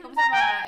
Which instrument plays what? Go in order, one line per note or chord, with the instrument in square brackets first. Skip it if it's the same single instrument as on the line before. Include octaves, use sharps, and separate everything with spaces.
[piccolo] A#5
G5
G#5